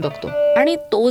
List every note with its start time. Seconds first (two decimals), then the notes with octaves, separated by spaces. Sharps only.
0.02 D#4
0.10 A3
0.19 E4
0.27 D4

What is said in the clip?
बघतो. आणि तो